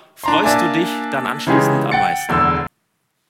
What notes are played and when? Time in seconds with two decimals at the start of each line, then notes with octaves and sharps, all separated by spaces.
0.24 D4 A#5 C6
0.44 A#3 D4 D5 E5 G#5
1.47 C#3 E3 G#3 D#4 G4 G#4
1.91 F#5 G5 A6 C#7
2.29 E1 E2 D3 E6